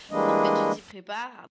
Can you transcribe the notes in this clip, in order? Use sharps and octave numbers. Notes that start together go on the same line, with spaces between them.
E3 G3 G#3 A#3 D4 D#5